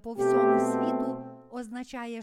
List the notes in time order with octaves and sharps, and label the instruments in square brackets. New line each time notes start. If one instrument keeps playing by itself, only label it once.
[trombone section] B2 A3 C4 G4